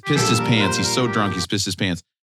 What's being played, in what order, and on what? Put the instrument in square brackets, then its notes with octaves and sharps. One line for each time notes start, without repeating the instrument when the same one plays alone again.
[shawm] G4
[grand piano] A#1 A#2 G3 [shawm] A4
[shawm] A#4
A#4
C5
A#4
G4